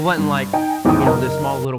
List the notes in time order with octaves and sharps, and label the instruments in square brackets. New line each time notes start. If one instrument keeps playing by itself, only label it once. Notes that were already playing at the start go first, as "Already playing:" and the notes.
[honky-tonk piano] G2
D#4 G5 G#5
G#1 E2 A2 D#4 G5 D#6
F#1 A#4 D#5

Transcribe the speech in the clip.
wasn't like, you know, the small little